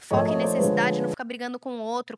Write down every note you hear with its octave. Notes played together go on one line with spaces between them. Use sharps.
A#2 F3 A3 C#5 D#5
C#5 D#5
C5 D5
D3 F3 G#3 B4 C#5